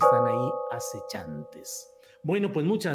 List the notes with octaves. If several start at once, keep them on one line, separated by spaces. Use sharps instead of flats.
B4 C5 D5 G#5 C#6 D#6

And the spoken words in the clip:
están ahí acechantes. Bueno, pues muchas